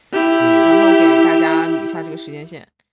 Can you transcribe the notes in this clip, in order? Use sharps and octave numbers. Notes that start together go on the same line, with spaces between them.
E4 G4